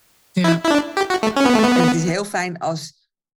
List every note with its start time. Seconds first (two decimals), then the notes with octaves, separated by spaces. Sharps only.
0.44 E4
0.64 E4
0.71 D4
0.97 G4
1.10 F#4
1.23 A3
1.36 C#4
1.46 B3
1.55 A3
1.64 B3